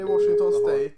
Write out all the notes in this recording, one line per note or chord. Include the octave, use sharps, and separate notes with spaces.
G#4